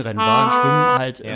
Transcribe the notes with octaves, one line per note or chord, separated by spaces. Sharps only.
A3
B3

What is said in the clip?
Rennen war. Ein Schwimmen halt Ja.